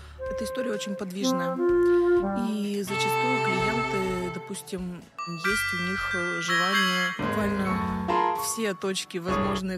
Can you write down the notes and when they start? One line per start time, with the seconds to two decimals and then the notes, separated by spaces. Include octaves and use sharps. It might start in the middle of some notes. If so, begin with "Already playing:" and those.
0.19 C5
1.21 C4
1.57 F4
2.22 G3
2.87 C3 A4
5.19 D6
5.44 D6 F6 G6 B6 D7
6.11 G6
6.48 C#6 E6 G#6 A#6 G7
6.72 C#6 E6 G6 G#6 C7 F#7
7.19 G#1 G#2 G#3
7.65 F#2 A3 B3 C#6 E6 C#7
8.08 F4 G#4 A#4 A5 B5 C6
8.38 C#6
9.28 C2 G2 G#4 C#5 C#6 D#6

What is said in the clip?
эта история очень подвижная. И зачастую клиенты, допустим, есть у них желание буквально все точки возможные